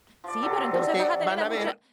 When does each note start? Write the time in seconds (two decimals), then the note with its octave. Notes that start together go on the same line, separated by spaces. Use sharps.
0.24 F3 D5
0.43 C3 F#3 A4 D5
1.53 E3 A4 D5